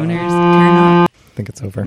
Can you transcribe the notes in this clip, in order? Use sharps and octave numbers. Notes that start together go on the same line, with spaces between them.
F3